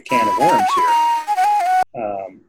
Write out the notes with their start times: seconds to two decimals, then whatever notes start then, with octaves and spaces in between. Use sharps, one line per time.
0.10 B5
0.40 G#5
0.49 A#5
0.59 F#5
0.69 C#6
0.78 B5
0.88 A#5
1.28 G#5
1.36 F#5
1.44 G#5
1.60 F5
1.66 F#5